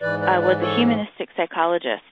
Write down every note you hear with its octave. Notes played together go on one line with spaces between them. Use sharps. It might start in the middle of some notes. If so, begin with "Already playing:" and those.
G#2 E3 B4 D5
B4 D5
B4 D5
A4 C#5